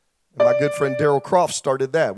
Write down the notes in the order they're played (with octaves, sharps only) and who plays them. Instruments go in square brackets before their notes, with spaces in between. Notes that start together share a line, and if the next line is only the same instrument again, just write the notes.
[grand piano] D5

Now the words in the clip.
And my good friend Daryl Croft started that.